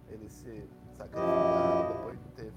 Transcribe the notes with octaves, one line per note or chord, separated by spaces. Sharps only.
F#2 F3 E4 G4 D#5